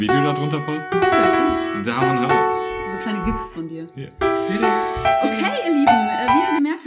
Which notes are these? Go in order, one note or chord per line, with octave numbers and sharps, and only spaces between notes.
F#4
G4
F#4
E4
F#4
E4
F#4
F#4 A4
E4 G4
F#4 A4
E5 G5
F#5 A5
G5 B5